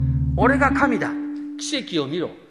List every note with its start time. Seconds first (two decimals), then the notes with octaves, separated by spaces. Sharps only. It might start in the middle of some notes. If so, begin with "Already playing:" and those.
Already playing: D2 C3 C4
0.42 C4
0.71 C#4
0.83 D4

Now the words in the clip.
俺が神だ奇跡を見ろ